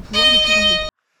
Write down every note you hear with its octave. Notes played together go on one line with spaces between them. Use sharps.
D#5
D#5